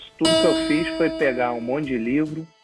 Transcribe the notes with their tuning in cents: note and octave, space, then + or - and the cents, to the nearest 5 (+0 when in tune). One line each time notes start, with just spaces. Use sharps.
E4 -40